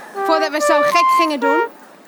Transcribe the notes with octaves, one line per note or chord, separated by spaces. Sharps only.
G4
D5
C6
A#4